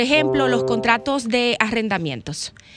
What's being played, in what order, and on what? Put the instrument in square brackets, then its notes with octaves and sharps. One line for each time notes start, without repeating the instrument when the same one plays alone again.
[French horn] C3